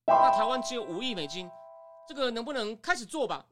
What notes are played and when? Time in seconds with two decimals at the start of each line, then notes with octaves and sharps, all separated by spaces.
0.08 E5 G5 B5 C6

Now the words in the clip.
那台湾只有五亿美金。这个能不能开始做吧？